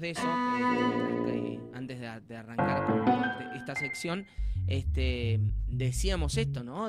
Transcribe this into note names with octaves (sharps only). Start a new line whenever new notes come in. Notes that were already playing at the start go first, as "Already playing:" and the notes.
B3
A#1
G1
A2
B3
G6
C7
G1
F#2
D2
G#2
G1
B2
G#1
C#2
C#3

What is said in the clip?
de eso, este, tras que, antes de, de arrancar con, con esta sección, este, decíamos esto, ¿no?